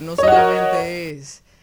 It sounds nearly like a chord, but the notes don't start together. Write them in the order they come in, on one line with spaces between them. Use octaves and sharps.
C#5 D#5 F#5 F#4 A#4